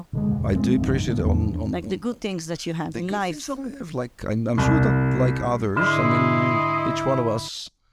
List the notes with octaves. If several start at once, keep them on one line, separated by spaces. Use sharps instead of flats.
B2 D3 G#3
D#1 F2
F3 G#3 A3 C4
B1 F#2 A2 D#3
D3 A3 B3
E2 F3 D4
C2
G#2 D3 D4 E4 D#5 C6 D#6